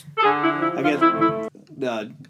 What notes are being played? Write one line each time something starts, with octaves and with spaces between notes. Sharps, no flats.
A4
D3 G#4
E4
F3
E4
F2 F4
E4
A3
E4